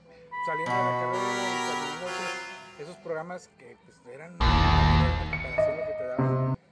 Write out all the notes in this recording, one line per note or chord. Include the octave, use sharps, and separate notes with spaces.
B5
B2 F#4 B5
F#3 G4 A#4
F#3 C4 F4
E1 A#1 D#2
C#7
D#5
C3